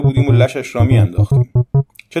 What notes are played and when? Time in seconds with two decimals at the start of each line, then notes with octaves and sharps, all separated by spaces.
0.04 C#3
0.17 B2
0.29 A#2
0.80 G#2
0.91 A#2
0.99 G#2
1.18 G#2
1.31 C#3
1.36 B2
1.55 B2
1.74 C#3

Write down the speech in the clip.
بودیم و لشش را انداختیم چه